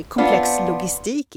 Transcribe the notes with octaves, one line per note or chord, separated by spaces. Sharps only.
B3 C4 D4 F4